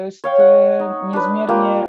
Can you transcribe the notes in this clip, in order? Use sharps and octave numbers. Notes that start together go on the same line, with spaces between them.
C#5 F5 G5
F#5
D#4
D4 B4
A#3 F4 G4